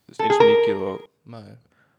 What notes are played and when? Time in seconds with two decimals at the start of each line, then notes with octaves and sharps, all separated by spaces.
0.19 A4
0.30 G#4
0.40 A#4